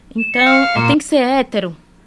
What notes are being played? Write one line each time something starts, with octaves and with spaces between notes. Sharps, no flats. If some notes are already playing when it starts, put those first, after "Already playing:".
E7
C#7
F5
A#2 E7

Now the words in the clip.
Então, é, tem que ser hétero.